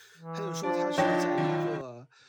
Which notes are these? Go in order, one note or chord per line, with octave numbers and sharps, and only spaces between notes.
E3
F3 D4 D5
F3 D4 D#4 F4 F#4 C#5 G5 A#6
B2 D#3 F#3